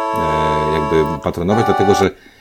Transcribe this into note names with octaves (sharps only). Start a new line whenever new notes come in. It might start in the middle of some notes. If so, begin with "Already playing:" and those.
Already playing: E4 A4 C#5
C#4 G4 D5 F#5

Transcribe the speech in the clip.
e, jakby patronować, dlatego że